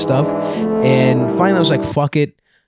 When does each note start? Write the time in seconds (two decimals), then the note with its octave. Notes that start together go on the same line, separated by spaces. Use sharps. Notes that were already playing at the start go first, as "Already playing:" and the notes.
Already playing: G#2 E3 G#3
0.20 D4 E4
0.52 F2 D3 F3 A3
0.83 D#4 F4
1.14 A#2 G3 A#3 D4 E4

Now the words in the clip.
stuff. And finally, I was like, "Fuck it,"